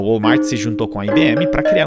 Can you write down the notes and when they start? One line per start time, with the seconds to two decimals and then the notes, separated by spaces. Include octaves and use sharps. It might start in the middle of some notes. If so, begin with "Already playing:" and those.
0.23 D#4 G#4 C5
1.08 D#4 F#4 C#5
1.37 C#5
1.65 D#5